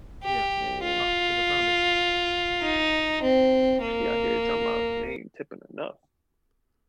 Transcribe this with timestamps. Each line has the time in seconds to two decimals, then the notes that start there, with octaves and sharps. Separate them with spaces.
0.23 G4
0.83 F4
2.63 D#4
3.22 C4
3.82 A#3